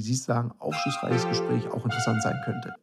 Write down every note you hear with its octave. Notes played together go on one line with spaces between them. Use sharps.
F5 G5 D#6 E6
F3 F4 G4 A4
F5 F#5 F6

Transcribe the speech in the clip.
Sie sagen, aufschlussreiches Gespräch auch interessant sein könnte?